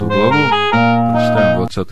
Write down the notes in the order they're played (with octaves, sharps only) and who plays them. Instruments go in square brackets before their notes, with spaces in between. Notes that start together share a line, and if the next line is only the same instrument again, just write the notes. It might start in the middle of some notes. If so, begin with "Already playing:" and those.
Already playing: [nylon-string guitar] G#2
[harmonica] C5
A#4
G#4
[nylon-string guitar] A#2 [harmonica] A#4
[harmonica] D#4
D#4